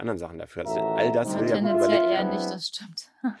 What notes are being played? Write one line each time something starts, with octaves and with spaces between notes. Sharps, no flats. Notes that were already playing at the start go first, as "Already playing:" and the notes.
A1 D#3 F#4 A4 E5 A#5
D2 C3 D#4
F4 E5
F#3 G#3 B3 C4 D4 E4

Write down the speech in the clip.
anderen Sachen dafür. Also all das ja, will ja gut überlegt eher werden. nicht, das stimmt.